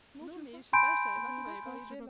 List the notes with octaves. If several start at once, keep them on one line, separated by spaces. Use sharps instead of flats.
G#5 B5 C6 G6 D7